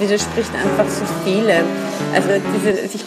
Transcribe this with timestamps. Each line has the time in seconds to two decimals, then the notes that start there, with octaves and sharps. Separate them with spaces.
0.20 E2
0.64 D3 F#3 C#4 G4
1.10 E3
1.55 G3 C#4 G4
2.00 D3
2.45 F#3 C#4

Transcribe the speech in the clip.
widerspricht einfach so vielem. Also diese, ich